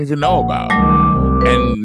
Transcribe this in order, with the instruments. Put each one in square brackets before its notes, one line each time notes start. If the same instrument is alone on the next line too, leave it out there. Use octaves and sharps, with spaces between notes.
[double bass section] A#1 [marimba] F#5
[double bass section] C#2 D#3 [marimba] F#3 G3 A3 [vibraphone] D6
[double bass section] C2
[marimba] B4